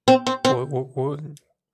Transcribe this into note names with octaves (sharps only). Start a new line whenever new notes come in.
C4
C4
C4